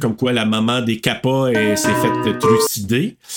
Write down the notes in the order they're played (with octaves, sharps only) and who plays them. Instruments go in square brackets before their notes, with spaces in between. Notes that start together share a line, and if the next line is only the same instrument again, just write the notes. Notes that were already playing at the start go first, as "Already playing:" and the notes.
[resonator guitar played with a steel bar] D#4
B2 D#4
[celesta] A4 C6 D6 [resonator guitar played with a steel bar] A#4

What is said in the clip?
comme quoi la maman des Kappa s'est faite trucider.